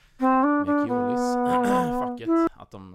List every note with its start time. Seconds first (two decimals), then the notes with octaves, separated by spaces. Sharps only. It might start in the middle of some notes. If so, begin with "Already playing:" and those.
0.20 C4
0.44 D4
0.66 D4
0.88 B3
2.26 E4